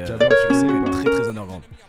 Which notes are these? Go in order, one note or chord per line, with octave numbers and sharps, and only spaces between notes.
D5
A#4 C#5
C#4
F#4
C#4
A#4